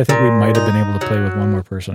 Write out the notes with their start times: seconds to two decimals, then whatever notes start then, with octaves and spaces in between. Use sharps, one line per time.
0.09 A#2
0.55 D#4
1.01 F#3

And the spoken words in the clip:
I think we might have been able to play with one more person.